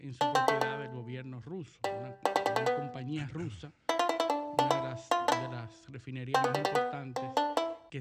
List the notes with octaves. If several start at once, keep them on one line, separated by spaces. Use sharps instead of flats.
D4
C4
A3
A3
G3
G3
G3
G3
A3
B3
E4
F4
E4
E4
D4
D4
E4
F4
D4
E4
C4
B3
G3
G3
B3
C4
D4
E4